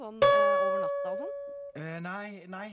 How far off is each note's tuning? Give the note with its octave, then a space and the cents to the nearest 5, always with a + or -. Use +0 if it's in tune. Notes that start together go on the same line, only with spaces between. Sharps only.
C#5 +35